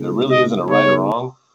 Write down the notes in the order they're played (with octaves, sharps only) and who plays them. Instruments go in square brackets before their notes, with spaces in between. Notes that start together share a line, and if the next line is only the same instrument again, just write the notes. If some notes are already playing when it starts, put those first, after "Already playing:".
Already playing: [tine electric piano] C#3 G#3 B3 D#4 G#4
[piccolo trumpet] D#5
[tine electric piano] C#3 B3 D#4 G#4 [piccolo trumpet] C#5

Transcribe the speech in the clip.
There really isn't a right or wrong.